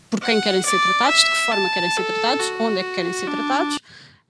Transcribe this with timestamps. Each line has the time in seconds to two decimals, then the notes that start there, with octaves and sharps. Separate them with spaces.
0.22 F#5
0.66 D5
1.09 E5
1.52 A5
1.97 A4
2.39 F#4
3.27 D4